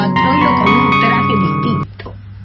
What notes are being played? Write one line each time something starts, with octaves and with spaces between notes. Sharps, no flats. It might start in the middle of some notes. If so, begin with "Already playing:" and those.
Already playing: C#3 F#3 B3 A#5 C6
F2 A#5 C6
C6
B3 B5 C#6
C#3 C#6 D#6
G3 C#6 D#6
G2
D#3